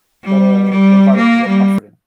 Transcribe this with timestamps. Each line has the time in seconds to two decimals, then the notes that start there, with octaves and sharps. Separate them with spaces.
0.24 G3
0.70 G3
1.16 A#3
1.47 G3